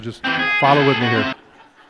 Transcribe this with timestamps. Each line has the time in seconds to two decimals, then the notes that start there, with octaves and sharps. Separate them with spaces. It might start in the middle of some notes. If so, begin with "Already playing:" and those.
0.24 E3 C4
0.39 G#4
0.64 E3 B3
0.78 G#4 A4
1.01 B3 F#4
1.16 C4 E5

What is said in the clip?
just follow with me here.